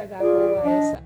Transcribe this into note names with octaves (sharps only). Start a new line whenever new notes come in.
F4 G#4 D5
D4 D#5